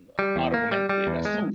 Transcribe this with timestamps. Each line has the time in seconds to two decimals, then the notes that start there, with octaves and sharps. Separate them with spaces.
0.19 G3
0.36 E2
0.54 A#3
0.71 G3
0.89 G3
1.07 E2
1.25 G#3